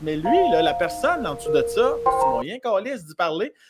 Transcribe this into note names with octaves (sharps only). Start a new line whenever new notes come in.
C5 F5 A#5
C5
D#4
A#4
A#4
A#4
C5 G5 C6
A#5